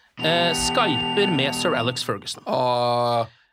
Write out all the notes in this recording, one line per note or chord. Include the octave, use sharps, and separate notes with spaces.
B2 E3 G4 F#5 A5 F7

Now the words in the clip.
eh, skyper med sir Alex Ferguson. Åh,